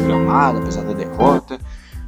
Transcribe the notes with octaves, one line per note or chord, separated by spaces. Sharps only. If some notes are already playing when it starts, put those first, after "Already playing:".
Already playing: E2 E3 A3 C4 C6
A#5
D3 F3 A3 C4 G5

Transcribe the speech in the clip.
gramado, apesar da derrota.